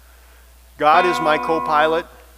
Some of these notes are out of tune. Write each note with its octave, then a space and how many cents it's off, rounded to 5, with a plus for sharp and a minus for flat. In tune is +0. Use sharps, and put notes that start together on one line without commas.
B3 +5 F4 +40